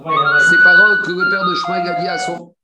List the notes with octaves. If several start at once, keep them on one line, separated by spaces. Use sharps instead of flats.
C#6
D#6
F6
F#6
F6
D#6
F5
F5
F#5